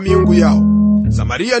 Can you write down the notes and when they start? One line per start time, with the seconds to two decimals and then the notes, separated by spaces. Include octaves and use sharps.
0.07 E2 F#4
0.24 G#3
1.04 D1 A2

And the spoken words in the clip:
miungu yao. Samaria